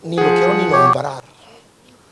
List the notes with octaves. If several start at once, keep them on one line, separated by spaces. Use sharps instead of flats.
F3 G#4 F#5
G4 C#5